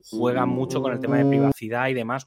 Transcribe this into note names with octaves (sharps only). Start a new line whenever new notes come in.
A2
F#2
F2
C3
C#3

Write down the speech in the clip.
juegan mucho con el tema de privacidad y demás.